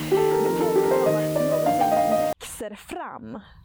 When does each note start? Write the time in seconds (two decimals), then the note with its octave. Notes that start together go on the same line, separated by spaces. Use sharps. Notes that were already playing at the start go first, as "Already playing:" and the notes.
Already playing: D#2 D#3
0.11 G4
0.17 A4
0.31 A#4
0.46 F2 D#3 A#4
0.60 A4
0.75 G4
0.84 A#4
0.91 C5
1.06 D#2 D#3 D#5
1.36 D5
1.51 D#5
1.66 G2 D#3 F5
1.81 G5
1.91 D#5
1.96 F5
2.11 D#5